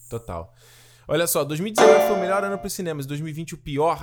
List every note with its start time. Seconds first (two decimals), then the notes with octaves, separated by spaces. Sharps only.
1.78 A3 F#4 G4 D5 F5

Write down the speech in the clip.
Total. Olha só, 2019 foi o melhor ano pros cinemas, 2020 o pior.